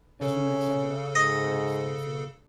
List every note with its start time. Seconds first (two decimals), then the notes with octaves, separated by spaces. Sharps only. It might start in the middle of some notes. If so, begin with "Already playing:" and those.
0.21 C#3 C#4 A4
1.15 G#2 D#5